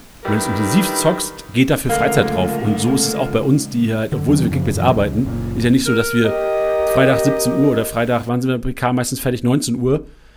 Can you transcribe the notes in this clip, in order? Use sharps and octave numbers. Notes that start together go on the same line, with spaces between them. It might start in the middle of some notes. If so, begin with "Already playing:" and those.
D3 D#3 G3 E4 A#4 B4
C#2 A#2 D3 F3 A3 A#3
D3
E2 D#3 F#3 C#4
F#2 C#3 F3
F#2 A#2 E3 F#3
C#2
F#1 A#2
A#4
G4 A#4 D#5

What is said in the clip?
Und wenn du es intensiv zockst, geht dafür Freizeit drauf. Und so ist es auch bei uns, die halt, obwohl sie für Kickbase arbeiten, ist ja nicht so, dass wir Freitag 17 Uhr oder Freitag, wann sind wir bei PK meistens fertig, 19 Uhr,